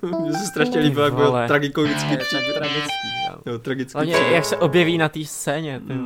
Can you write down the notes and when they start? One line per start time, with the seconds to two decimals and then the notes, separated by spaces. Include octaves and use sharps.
0.13 E4
0.34 G5
0.60 B3
0.72 B3
1.86 D2
2.21 D5
2.64 D3
2.90 G5
4.13 A2 G#3 E4 B4 C#5